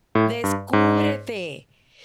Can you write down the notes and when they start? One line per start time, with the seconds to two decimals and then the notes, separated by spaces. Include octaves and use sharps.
0.15 A2
0.44 G2
0.73 G#2